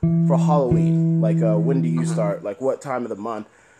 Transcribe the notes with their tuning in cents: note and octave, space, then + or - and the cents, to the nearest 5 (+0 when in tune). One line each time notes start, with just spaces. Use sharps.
E3 +20
E3 -10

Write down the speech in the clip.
for Halloween. Like uh when do you start? Like what time of the month?